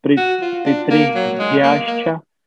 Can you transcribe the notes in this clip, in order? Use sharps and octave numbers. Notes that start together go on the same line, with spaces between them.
F#4
F4
D4
A#3
F#3
G#3
A#3
A#3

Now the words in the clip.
pitribhyascha